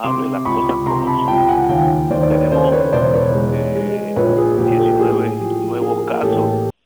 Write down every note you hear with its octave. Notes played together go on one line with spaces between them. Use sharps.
C3 C6 D6
C#2 B5 C#6
C3 A#5 C6
A5 B5
C#2 G5 A5
F#5 G#5
D#2 F5 G5
D#2 C5 D5
D5
B4 C#5
C#3 C5 D5
B4 C#5
E1 C5 D5
B4 C#5
G#3
G#3
A#1 B4 C#5
G#4
A#1 G4
G4 A4
A2 G#4
F3 G4
A#3 G#4
A1 G4 A4